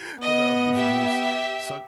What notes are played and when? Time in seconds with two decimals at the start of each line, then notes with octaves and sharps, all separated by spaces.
0.22 B3 D#5
0.76 G4 E5